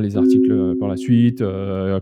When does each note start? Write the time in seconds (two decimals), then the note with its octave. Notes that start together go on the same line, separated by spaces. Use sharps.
0.14 C4 F#4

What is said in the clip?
les articles par la suite, à